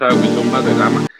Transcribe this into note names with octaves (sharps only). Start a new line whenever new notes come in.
A#2 D#3 G3 A3 D4
A#2 A3 D4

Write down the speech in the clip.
a Wilson Valderrama,